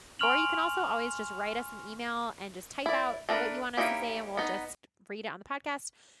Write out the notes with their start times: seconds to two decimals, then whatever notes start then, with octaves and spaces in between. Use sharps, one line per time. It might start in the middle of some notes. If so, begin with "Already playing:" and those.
0.19 G#5 C6 C#6 F6 F7 F#7
2.86 E4 D5
3.29 A3 D4 A#4 B4
3.77 A#3 C#4 D#4 E4 G4
4.37 B3 D#4